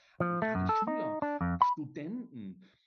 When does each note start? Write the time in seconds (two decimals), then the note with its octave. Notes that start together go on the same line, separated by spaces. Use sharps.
0.20 F3
0.42 A3
0.55 F#2
0.69 A4
0.87 D#4
1.22 D4
1.41 F2
1.62 B5